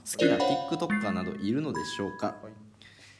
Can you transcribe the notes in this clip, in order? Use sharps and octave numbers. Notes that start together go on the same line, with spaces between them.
C#4 D4 F4 A#4 C5 D5
C5 C#5 F5 F#5 B5
G#3 A6 C7
B5 G#6